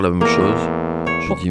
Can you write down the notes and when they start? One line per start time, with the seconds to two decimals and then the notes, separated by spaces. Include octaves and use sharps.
0.21 E2 A#3 A#4
1.07 C#5